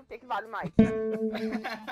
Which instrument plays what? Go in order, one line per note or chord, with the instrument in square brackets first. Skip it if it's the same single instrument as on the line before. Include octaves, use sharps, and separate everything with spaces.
[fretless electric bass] A3